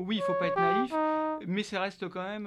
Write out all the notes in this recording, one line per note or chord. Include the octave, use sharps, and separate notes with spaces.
C#5
G4
D#4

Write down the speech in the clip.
Oui, il faut pas être naïf, mais ça reste quand même.